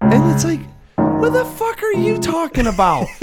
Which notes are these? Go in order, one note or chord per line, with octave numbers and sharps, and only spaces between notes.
C#2 C#3 G#3
F#1 F#2 D#3
C3 F3 G#3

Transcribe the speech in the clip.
And it's like, what the fuck are you talking about?